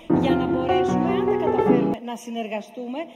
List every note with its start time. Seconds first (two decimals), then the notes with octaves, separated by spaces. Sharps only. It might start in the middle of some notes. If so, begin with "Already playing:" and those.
0.10 E2 C3 F3 D#4
0.30 F4
0.49 F4
0.69 F#4
0.88 B2 F#3 F#4
1.08 G4
1.28 G#4
1.47 A4
1.58 A4
1.66 C#3 E3 G3 G#4